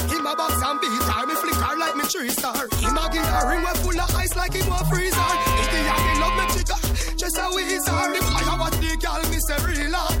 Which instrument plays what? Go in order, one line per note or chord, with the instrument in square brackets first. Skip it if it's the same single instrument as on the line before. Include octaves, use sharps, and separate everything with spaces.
[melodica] A#3 G#4 B4
C#6
F4 A4
F#3 A3 C#6
F4 G#4 A4 E5
G#3 B3 D5
F4 B5
[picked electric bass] F1
C#3
D#3
[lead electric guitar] G#3 C5
[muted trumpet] F#4
[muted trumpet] A3 [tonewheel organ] D4 [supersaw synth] C#6
[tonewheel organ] C3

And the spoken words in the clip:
Him a box and beat her, me flick her like me three star. Him a give ring when full of ice like him a freezer. Me give her the love me go just a wheezer. The a watch the girl, me say real hard.